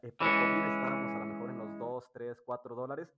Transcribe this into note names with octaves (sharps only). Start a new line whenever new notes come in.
E3 G#3 C#4